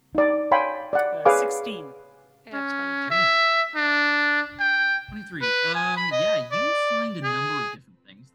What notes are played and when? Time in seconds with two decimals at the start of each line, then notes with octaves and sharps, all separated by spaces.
0.15 D#4 D5
0.51 C#5 F5 G5 G#5 B5 C6
0.93 D5 F#5
1.25 G#4 B4 C#5 F5 G#5 D6
2.53 C#4
3.10 E5
3.76 D4
4.60 G5
5.42 B4
5.75 G#5
5.97 B5
6.12 D#5
6.52 D5
7.23 G#4